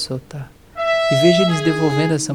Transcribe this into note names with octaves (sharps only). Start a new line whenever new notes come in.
E5
G#4